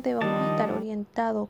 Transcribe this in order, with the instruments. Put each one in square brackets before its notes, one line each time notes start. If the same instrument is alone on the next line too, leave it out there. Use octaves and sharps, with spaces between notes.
[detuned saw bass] D#3 [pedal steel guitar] F3 D4 A5 [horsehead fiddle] G3 [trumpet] D#5